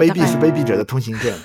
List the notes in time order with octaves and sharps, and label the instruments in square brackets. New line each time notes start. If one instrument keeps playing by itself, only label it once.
[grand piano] A#2 A#3 E4